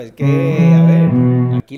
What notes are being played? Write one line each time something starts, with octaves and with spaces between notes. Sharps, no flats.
C#3
E3
B2